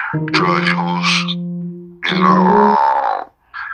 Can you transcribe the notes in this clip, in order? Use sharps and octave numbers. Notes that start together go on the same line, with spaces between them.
D#3 D#4
F#4
F3 F4
F#3 F#4
F#3 F#4
G#3 G#4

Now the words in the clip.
drug use. You know, um,